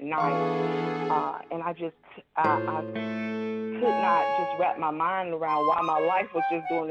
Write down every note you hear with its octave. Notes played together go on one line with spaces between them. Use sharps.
E3 B3 D4 G#4 A4 F5 C#6
A2 F4 C5
A3 A4
C#5 G#5
C6
D#6
C#5
G5
F#5